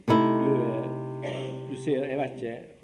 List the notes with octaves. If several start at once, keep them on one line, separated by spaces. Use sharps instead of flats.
C3 A3 D#4 E4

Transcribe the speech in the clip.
du, du, ser Jeg vet ikke